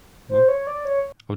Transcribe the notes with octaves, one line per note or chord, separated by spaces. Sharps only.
C5
C#5
D5
C#5